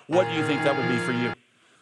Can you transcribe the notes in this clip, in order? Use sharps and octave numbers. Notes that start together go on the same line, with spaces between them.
A#2 G#3 F4 G#4 C#5 F5
D#3
D#3
F3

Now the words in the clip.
What do you think that would be for you?